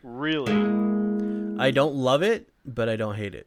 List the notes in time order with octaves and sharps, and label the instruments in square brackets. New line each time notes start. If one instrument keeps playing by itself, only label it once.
[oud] G#3 A#3 E4